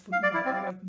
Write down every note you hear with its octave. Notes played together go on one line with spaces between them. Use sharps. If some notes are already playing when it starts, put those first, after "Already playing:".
F5
D5
E4
C4